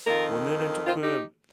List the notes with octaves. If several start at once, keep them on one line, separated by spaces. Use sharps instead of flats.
F2 D#3 F4 A#4
C4 F4
D#4 G4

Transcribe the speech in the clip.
오늘은 조금